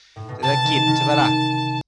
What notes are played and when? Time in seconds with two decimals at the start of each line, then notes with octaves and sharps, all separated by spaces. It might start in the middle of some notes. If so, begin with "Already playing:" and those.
0.16 A2
0.29 B2
0.42 C3 A5
0.64 D#3
0.87 D#3